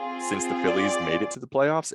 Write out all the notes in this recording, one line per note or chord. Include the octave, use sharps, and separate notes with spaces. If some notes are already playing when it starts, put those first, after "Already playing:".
Already playing: C4 F4 G#4
D5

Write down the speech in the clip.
since the Phillies made it to the playoffs.